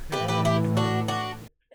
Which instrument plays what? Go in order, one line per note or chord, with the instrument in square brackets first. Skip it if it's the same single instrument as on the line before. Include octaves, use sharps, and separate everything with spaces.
[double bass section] A2 E3 A3 [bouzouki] G4 B4
[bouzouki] G4 B4
E4 G4
D4 F#4
D4 F#4